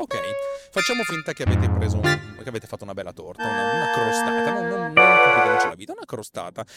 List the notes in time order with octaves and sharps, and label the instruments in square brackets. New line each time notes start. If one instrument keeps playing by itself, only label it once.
[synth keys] C#5
D#6 F6 A6 C7 D7
F2 G#2
D3 F4 G4 F6 A6 B6
[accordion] A#3 [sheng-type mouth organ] A5 G6
[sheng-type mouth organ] F4 A4 C#5 [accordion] B4 F#5 [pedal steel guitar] D5